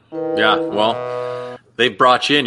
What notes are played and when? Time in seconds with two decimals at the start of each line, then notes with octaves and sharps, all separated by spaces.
0.12 D#3 E4 B4
0.69 B2 E5